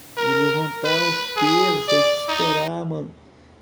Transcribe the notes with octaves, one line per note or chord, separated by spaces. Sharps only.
A#4
B4
G#4
D5
D#4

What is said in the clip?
e levantar o peso, você superar, mano.